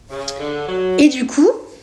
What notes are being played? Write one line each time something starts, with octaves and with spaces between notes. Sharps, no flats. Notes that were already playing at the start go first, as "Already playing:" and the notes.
C#3
D3
F#3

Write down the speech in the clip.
Et du coup,